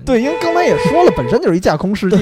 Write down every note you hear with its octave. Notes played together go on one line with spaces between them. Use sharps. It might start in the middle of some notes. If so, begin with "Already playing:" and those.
A4 B4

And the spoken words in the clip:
对，因为刚才也说了，本身就是一架空世界。